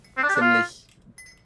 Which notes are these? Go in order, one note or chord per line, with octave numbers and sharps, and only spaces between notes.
C4
D4
G4
D4
F4